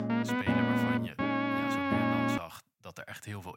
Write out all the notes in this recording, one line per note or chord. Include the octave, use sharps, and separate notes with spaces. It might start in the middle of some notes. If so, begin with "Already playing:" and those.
Already playing: A#2 G#3 C#4 G#4
A#3
B3
A#2 G#3 B3 C#4 G#4
A#2 G#3 C#4 D#4 G#4
A#2 G#3 D#4 G#4